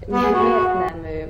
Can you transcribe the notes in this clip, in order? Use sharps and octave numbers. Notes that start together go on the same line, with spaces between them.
B3
G#4
F#4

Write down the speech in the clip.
miért nem